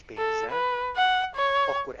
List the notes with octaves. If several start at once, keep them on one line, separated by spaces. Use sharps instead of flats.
A4
B4
F#5
C#5